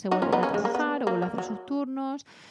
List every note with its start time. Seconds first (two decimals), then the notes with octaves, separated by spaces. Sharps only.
0.11 D#4 F#4
0.22 C#4 F4
0.32 B3 D#4
0.43 A#3 C#4
0.54 G#3
0.65 A#3
0.75 B3
1.07 A#3
1.22 A#3
1.38 F#3